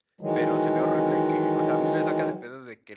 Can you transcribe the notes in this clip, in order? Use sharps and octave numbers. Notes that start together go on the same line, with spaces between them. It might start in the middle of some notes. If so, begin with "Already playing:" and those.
D#3 E3 F#3 G#3